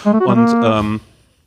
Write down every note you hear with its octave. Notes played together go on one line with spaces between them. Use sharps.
G#3
A3
F#4
G3
A#3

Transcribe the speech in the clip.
Und ähm,